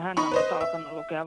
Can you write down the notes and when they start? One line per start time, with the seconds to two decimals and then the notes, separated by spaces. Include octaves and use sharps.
0.17 D#4 B5 C#6
0.31 B4 C5 D#5
0.61 E5